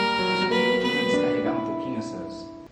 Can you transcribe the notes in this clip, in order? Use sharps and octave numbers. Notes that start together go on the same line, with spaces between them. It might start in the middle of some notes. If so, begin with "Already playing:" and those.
Already playing: G3 A#3 A#4
F#3
A#3 B4
B3 B4
D4
E4